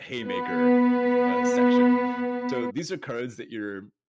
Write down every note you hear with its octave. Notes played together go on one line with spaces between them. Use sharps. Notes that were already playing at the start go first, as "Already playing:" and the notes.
B3 B4